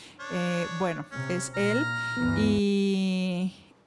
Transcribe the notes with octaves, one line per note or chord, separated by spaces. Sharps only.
D4 C#5
C3 C#4
A#2 A#5 F6
D2 G2 E3 B3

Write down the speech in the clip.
Eh, bueno, es él. ¿Y